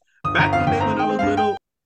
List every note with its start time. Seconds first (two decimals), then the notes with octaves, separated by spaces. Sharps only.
0.24 G1 D#6
0.39 G1 A#5
0.53 F2 F5
0.67 G1 G5
0.80 C4 A#5
0.94 D#3
0.99 G5
1.09 C4
1.19 G2 F5
1.37 G5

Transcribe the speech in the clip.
Back in the day when I was little,